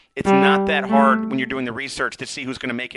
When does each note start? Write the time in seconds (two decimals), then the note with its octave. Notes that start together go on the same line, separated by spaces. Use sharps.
0.26 G3
0.90 A3